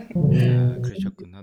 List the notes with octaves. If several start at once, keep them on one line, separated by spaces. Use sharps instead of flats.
F3
D3
B2